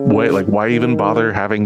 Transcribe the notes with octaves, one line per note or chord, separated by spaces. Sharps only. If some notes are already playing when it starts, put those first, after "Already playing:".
Already playing: C#3
D#3